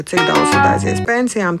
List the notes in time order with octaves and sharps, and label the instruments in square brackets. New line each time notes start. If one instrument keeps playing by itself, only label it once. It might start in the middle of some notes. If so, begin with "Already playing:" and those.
[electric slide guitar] F#4 [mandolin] A#4
[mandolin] D4
[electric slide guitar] G2 [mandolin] C#4
[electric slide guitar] F#4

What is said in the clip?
cik daudz tad aizies pensijām,